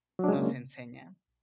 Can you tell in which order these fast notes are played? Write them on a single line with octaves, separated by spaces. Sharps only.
F#3 D4 G#3 C#4 A#3